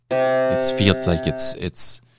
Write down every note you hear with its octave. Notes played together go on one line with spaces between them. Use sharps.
C3 G4